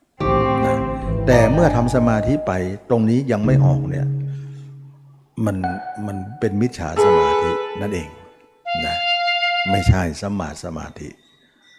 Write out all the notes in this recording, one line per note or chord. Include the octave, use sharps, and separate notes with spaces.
A1 D3 C4 G4 G5 C#6
G#1 E3
D5 D#5 A#5
D4 G5 G#5
D#5
C#3 D#4
F#5
G#4 A4 B4
F5